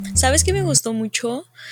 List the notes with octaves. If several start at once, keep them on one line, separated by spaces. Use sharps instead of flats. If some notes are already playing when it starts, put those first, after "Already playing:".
Already playing: G3
E2
C#3